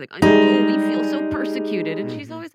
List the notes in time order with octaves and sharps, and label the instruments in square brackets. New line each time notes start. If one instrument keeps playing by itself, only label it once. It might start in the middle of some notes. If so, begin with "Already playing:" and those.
[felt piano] G3 G#3 [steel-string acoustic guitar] D#4